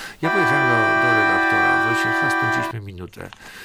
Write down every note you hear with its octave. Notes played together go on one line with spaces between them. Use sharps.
E4 F#4 D5 G5 B5